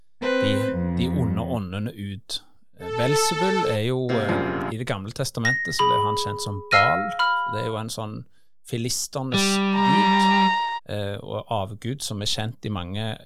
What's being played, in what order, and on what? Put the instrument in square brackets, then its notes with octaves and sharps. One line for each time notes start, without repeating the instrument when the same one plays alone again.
[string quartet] C4 B4 C5
F2
[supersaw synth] A4
[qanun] C3 A#3
[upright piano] E1 A#1 F#2 [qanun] F3
[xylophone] A#6
G#4 B5 F#7
F5 E6 F6 A#6 D#7
B5 F6
[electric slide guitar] G3
[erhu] A#5